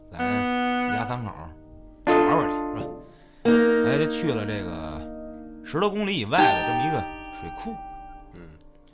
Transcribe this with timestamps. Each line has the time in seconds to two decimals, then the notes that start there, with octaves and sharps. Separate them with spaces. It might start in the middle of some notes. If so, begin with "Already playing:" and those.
0.19 B3
2.07 D4 F4 A4 D#5
3.45 A#3 D#4
6.38 D#4 G4 G5 A5